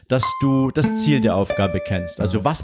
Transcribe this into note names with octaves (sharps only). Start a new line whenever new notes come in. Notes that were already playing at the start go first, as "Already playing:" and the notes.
C6
A3
D5
F#2